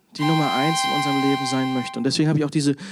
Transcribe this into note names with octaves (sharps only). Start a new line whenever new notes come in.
G5 C6